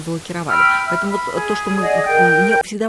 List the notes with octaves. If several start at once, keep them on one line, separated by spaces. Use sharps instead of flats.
G5 B5 E6 F6
E5
B5
G#4
G#4 D5 D#5 F#5
A#4 G5 G6